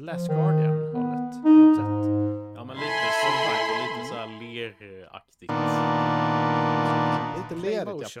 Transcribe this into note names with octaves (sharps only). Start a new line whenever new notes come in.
F3
D#3
B3
D#4
G#2
E4 A4 E5 G#5 B5 C6
A#2 D#3 B3 D4